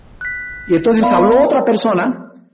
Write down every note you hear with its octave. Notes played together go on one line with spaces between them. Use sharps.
F#6 B6
B3 A#4 D5 E5 F5 B5